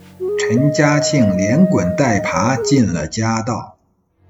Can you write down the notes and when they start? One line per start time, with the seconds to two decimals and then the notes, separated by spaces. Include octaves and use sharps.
0.20 F#4
0.29 G#4
0.57 D#5
2.04 F5
2.19 D#5
2.33 C#5
2.56 A#4
2.62 G#4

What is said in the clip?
陈嘉庆连滚带爬进了家道。